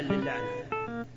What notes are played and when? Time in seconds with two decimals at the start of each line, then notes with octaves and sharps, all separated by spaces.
0.10 G3
0.22 B4
0.72 A4
0.88 A#3